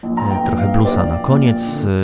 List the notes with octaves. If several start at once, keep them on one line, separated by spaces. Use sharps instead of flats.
A#1
A#5
G5
A#1
F5
A#1 D5
A#2
D3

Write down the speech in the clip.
Trochę bluesa na koniec,